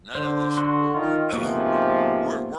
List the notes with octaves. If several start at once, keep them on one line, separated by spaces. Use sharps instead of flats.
D3 C5
F#4 C6
D#3 F4
G#2 C3 F3 A#3 B3 F#4